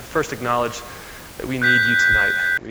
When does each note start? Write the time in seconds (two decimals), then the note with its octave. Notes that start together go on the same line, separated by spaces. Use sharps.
1.62 F#6 G6 B6